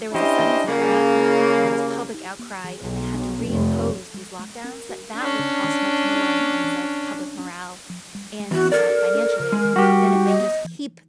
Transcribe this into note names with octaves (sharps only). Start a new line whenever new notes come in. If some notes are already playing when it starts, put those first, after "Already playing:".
C#4 D4 E4 G4 C5 D#5
C#3 A#3
B1
F1
C#4 D4
E2 F#4
A4 A#4 D5
G#3
G3 F#4 G4
D#5